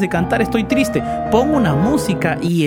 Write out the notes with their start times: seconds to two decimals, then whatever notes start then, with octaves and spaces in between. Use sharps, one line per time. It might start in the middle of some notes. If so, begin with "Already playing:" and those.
Already playing: C2 B2 G#5
0.15 C2 G5
0.43 B2
0.70 D#2 D#5
0.98 D#3 F5
1.25 D#2 D#5
1.53 D#3 C5
1.71 G#4
1.82 D2 B4
2.09 C3 D#3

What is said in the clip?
de cantar, estoy triste. Pon una música y